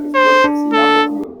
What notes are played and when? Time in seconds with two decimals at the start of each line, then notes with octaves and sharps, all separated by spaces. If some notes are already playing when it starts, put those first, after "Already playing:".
Already playing: D4
0.15 C5
0.44 D4
0.73 A4